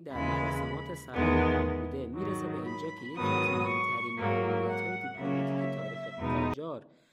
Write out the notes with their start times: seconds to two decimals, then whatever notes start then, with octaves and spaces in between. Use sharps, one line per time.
0.12 D#2 C#3 E3 G#3 B5
1.13 E2 D#3 G#3 B3
2.15 G#2 D#3 F#3
2.65 B5
3.15 G#2 D#3 F#3 B3 D#6
3.66 C#6
4.17 G#2 F#3 A#3
4.67 F#5
5.17 C#3 F#3 A#3 C#4 E5
6.19 E2 B2 G#3 B3 D#4